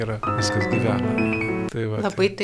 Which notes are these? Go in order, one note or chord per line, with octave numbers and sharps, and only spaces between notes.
D#6
G#2 E6
A6
G#2
A6
F#3 B6
B2 E7
B2
A3
A2 D#7
E7
A2 D#7
C#7
F#3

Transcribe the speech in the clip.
yra, viskas gyvena. Tai va, Labai tai...